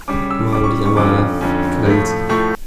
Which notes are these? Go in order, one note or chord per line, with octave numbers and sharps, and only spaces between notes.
C#3 G3 C#4 D6
E6
C#3 G3 C#4 D6
C#6
C#6
F2 D3 F3 C#4 D6
F2 D3 F3 C#4
A2 F3 A3
A2 F3 A3 C#6